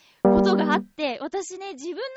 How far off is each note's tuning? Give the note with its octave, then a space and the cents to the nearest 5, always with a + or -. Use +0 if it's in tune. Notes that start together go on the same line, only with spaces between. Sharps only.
G3 +0 A#3 +40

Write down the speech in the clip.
ことがあって、私ね、自分の